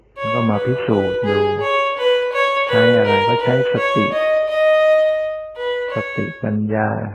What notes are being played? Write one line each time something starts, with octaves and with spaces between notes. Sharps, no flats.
C#5
B4
B4
G#4
C#5
B4
C#5
B4
A#4
B4
C#5
D#5
D#5
B4
C#5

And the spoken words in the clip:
ก็มาพิสูจน์ดูใช้อะไรก็ใช้สติสติปัญญา